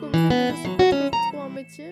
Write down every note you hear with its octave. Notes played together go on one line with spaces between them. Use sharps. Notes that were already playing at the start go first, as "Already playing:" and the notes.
E3
B3
E4
F#3
F#4
C#4
A#5